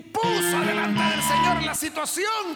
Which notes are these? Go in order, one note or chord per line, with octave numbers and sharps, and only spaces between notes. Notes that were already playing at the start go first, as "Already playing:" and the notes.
F3
G#3
D2 B5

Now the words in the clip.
puso delante del Señor la situación